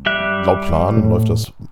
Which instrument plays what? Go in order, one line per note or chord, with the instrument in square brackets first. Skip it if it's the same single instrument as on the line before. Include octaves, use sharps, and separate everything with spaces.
[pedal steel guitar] G3 E5 F#6
[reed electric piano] A2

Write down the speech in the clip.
laut Plan läuft das